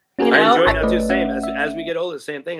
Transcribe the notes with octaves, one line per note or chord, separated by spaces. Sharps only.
C#4 F#4 G#4 A#4 G#5
E6 F#6 A6
G#1 C#5
A3 B4 D5 D#5
C#4 E5 F#5
E5